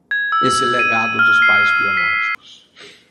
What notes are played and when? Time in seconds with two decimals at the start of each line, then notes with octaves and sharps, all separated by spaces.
0.11 G#6
0.32 E6
0.79 D#7
1.19 F6
1.42 C7
1.97 B6